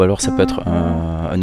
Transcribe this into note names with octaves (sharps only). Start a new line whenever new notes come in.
C4
G#3
A#3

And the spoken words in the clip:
alors ça peut être un,